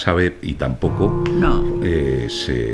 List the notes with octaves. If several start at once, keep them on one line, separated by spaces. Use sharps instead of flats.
G#2 C#3 E3 F3 G#3 A#3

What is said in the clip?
sabe y tampoco No. eh,